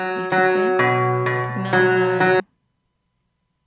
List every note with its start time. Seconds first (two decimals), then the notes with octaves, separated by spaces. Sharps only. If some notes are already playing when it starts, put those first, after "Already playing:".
Already playing: F#3
0.32 F#3
0.79 B2
1.26 B2
1.73 F#3
2.20 F#3